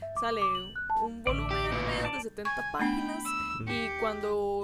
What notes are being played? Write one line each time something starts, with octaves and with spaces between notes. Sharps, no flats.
E5
D6
D6
F#7
F#6
A5
A1 D3 D5 E5
G4
A#2 B3
D5 A5
G#5 C#6 G#6
A3 B3 D4 G5 B5
E6
G4 C#7